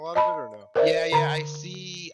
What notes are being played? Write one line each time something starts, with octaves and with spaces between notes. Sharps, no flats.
D#5 A5 B5
A#4 C5 D5 E5
D3 A#5